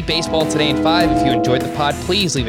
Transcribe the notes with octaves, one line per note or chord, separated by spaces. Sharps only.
D#3 G#3 B3 E5
D#3 G#3 B3 E5
A2 E3 G#3 F5